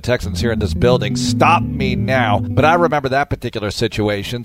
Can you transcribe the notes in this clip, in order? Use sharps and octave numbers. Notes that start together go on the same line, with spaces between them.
F2
A3
E2
F3
C3
B3
A2
B3
D2
G3
A2
B3
G2
B3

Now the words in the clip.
Texans here in this building. Stop me now! But I remember that particular situation.